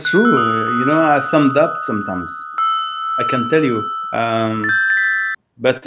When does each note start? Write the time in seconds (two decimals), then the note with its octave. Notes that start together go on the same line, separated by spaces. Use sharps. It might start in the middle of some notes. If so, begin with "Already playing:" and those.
0.05 F#6
0.25 E6
0.37 D#6
0.46 E6
0.68 D#6
2.58 E6
4.64 A6
4.69 G6
4.90 A6
4.97 B6
5.04 A6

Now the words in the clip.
true. You know, I have some doubt sometimes. I can tell you. Um, but